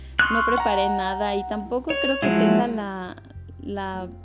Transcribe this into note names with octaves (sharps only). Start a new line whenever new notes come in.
C6 C#6 D#6 F6 F#6
F#5 A#5
C#5
F3 F#3 G#3 E4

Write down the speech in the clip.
no preparé nada y tampoco creo que tenga la,